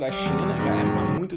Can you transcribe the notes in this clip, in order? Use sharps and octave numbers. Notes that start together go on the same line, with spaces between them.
G3
E2
B2
G#2
D#3
F#3